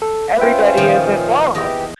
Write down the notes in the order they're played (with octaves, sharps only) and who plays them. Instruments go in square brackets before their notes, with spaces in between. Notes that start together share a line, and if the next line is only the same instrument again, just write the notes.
[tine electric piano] A4
[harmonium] C#4 F4 C5 [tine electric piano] B4 E5 G5
[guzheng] A#2 D#3 F3
[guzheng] E2 D#5 [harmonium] E3 G4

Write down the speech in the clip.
everybody is involved.